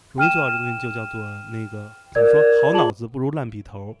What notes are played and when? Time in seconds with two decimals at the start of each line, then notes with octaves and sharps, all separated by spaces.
0.18 G5 F6 D#7 E7
2.15 A#4 D5 G#6
2.73 F4 G#4 A5 F#7